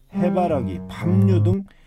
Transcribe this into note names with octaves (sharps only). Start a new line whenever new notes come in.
G3
F#2
G#2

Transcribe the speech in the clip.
해바라기, 팜유 등